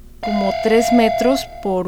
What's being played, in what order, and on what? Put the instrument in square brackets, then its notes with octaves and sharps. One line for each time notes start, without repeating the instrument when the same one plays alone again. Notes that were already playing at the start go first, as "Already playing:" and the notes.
[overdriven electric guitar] E5 F5